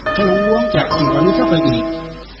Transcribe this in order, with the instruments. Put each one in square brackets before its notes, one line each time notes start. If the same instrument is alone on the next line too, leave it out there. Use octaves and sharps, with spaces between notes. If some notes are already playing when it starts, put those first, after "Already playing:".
[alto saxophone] D#5 [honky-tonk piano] A6
[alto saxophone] E3 [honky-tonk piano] D#5 C6